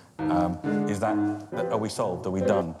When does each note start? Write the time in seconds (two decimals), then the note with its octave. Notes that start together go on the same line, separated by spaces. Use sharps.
0.19 D#2
0.64 D3 G#3
1.08 G#2
1.52 F3 C4 G4 B4
1.96 B2
2.41 G3 C4